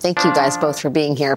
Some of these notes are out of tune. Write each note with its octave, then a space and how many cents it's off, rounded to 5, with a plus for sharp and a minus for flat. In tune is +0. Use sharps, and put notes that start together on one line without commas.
F3 +10 D4 -15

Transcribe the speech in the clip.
Thank you guys both for being here.